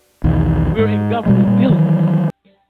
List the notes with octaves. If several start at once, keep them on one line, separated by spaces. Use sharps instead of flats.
B1 E2 D#3
G#2
B2 G3 G#3
A#2 G3
D#3 E3 F#3